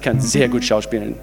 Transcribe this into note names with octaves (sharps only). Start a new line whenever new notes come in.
C3
A#3
G#3
B3